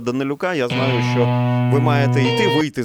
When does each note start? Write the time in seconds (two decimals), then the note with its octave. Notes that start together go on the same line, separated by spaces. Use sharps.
0.71 B2
2.25 A#4